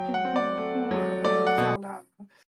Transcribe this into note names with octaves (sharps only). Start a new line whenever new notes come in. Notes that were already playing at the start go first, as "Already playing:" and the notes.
Already playing: F#3 G5
F#5
C4
D5
A3
F#3
A3 D5
F#5
B2